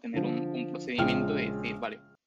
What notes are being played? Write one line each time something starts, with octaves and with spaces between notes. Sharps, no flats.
D3 F3
A#1 C#3 G#3 F4 G5 F6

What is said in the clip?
Tener un, un procedimiento y decir, vale,